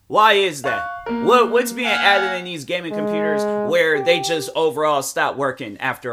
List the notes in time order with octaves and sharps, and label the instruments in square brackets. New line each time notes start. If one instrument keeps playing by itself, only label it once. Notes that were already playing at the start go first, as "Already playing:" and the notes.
[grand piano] F5 C#6 F#6
A#3 A#4
[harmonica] F5 F#5 G#5
[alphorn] G#3
G4